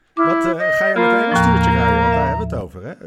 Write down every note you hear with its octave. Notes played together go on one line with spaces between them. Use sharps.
E4 D6 F6
D#5
A#3 F4 B5
D#2 A2 F3 A#5
E5